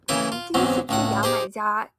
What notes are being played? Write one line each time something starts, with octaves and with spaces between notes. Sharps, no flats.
C#3 E3 E4 C#5 G5 G#5
F4
E2 G#2 F#3 C4 C#4
C#2 A2 F#5
D#4 G4 G#4 C5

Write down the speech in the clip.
我们第一次去牙买加。